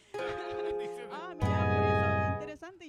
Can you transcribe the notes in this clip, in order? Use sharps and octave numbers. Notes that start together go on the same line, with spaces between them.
F3 G#4
C2 F#2 A2 B3 G#4 D#5 G#5